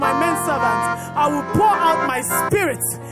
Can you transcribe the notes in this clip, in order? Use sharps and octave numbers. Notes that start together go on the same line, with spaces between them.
A#3 F4 A4
G4
A#4
G3 C4 E4
D5
E5
F5
A5
G3 C4 E4 F5